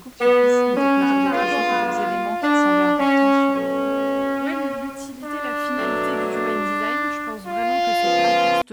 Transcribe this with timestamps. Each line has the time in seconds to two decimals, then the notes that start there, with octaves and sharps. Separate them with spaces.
0.20 B3
0.75 C#4
1.30 D3 G#3 B3 F4
1.86 F4
2.42 D4
2.98 C#4
3.54 B2 A3 C#4
5.21 D4
5.77 B2 F#3 A3
6.33 D4
7.45 F4
8.01 C#3 F3 B3